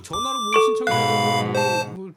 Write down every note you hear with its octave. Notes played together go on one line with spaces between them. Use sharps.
D6
A4 C#6 D7
G#2 B2 F5 B5 F#6
C5 A5